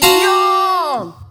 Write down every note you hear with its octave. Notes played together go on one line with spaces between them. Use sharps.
F4 F#4 F5 A5 A#5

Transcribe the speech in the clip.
young